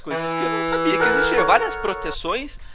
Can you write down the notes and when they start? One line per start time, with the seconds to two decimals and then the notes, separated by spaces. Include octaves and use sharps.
0.10 E3
1.00 A4 A#4 F#5
1.37 C#5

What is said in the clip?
coisas que eu não sabia que existia, várias proteções